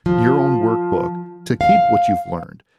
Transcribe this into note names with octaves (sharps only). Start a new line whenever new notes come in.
F3
F5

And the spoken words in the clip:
your own workbook to keep what you've learned